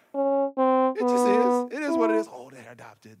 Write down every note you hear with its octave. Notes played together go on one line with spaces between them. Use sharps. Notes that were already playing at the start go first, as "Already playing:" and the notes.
C#4
C4
B3
E4